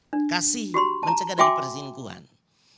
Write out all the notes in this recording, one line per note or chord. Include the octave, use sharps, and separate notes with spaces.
D4
F#4 G4 B5 C6
A5 A#5
F#4 E5 G5 G#5 C6 D6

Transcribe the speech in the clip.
Kasih mencegah dari perselingkuhan.